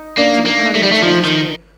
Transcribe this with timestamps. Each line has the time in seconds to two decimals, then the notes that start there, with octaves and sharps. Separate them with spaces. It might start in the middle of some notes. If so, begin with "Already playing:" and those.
Already playing: D#4
0.18 A#3 D4
0.46 A#3
0.75 A3
0.83 G3
0.91 A3
1.03 F3 D#4
1.25 D#3